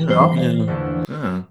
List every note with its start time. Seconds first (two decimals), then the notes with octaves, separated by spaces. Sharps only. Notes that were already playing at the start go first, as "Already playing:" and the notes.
Already playing: A2 E3 G3 A#3
0.10 C5
0.67 E2 D3 F3 A3 E4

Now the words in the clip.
Yeah. Okay. Yeah. Yeah.